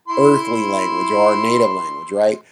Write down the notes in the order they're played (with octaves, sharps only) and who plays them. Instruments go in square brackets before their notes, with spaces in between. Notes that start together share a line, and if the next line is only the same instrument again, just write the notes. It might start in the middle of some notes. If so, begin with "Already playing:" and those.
[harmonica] E4 C6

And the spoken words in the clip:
earthly language or our native language, right?